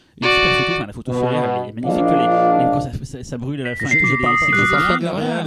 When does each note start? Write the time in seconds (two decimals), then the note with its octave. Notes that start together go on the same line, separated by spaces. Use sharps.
0.22 F#4 D5
1.08 B2
1.84 A#1 D4 D#5 F5
3.65 B6
3.80 A#6
3.91 C7
4.04 D6
4.26 D#6
4.53 F#6
4.74 F6